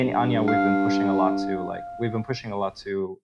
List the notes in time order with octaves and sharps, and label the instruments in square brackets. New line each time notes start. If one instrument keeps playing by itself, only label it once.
[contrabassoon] G2
[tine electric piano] F5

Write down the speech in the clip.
and anya we've been pushing a lot to like we've been pushing a lot to